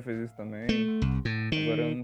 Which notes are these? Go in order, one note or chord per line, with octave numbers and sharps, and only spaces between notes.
A3
C2
A2
D#3